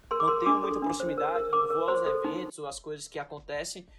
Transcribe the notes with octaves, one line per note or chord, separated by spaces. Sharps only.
A#4 C6
D6
A#4 C6
D4 D6
A4
D4
C5
A#4
A#4
A#4 D6
A#4
C5 C6
A4
D#4